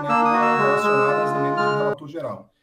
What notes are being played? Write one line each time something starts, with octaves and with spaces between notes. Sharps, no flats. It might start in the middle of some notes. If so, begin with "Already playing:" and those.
Already playing: D4
A#3 E6
D#6
F#4
E6
G#3
G#3
F4
G#3
G#3 F6